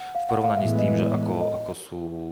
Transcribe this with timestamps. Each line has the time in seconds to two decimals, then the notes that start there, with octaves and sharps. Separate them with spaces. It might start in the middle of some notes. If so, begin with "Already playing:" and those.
Already playing: F#5
0.15 F5
0.29 F#5
0.44 F5
0.57 A2 E3 G#3 B3 E5
0.79 D#5
1.41 D#5